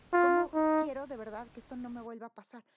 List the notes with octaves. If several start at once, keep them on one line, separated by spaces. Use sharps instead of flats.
F4
D#4